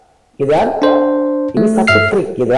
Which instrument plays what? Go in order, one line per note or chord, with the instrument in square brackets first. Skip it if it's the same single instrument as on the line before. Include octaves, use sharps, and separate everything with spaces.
[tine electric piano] D4 C5
A3
G2 E5 F6 C7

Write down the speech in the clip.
gitu kan? Ini satu trik gitu?